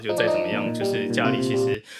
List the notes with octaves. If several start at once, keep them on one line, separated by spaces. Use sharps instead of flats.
F3 D#4
D4
F3 D#4
F3
A#2
A#2
G3
A#2
A#2
C3 F4
C3
G3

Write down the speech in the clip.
就再怎么样，就是家里其实